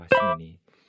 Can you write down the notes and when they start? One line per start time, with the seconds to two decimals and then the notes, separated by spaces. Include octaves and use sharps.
0.12 C5
0.15 B5
0.17 E5
0.20 D6